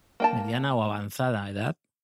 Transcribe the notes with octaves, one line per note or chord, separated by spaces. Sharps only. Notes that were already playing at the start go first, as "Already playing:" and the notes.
A#3 G5 A5